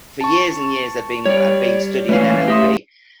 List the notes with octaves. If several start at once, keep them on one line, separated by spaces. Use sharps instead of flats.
A5 C#6
G3 C#5 D5
E3 A3 C#4 B4 F5
G4 E5 C6 D#6 A#6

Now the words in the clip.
For years and years, I've been, I've been studying NLP.